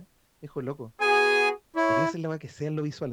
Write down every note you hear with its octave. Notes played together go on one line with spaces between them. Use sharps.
B3 F#4 G#4 G#5
E4 C#5